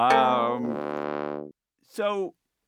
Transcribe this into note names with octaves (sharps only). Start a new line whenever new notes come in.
A3 C4 A4 A#4
D2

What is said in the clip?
Um, so